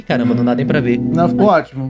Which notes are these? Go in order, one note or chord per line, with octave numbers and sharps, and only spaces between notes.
B2
G#3
B3
C#2
B2
G#3
B3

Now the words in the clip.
caramba, não dá nem pra ver. Não, ficou ótimo.